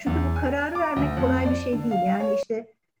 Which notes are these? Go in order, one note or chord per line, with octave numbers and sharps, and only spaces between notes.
E2
G#5
D6
D2
F2
D5
D3
F5
C#5